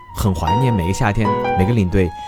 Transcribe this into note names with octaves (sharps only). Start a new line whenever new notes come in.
D#3 G3 B3 A#5
B2 G#3 B3 B5
G5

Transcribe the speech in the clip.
很怀念每个夏天每个领队